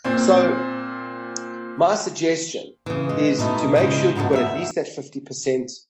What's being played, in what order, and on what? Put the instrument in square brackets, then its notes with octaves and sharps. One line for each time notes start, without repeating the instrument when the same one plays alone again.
[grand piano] A#2 C4
[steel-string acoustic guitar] C#3 E3
G#3
B2 A3 D#4 E4
C#3 F3 G#3
G#2 B2 D3 F#3 A3
D2 E5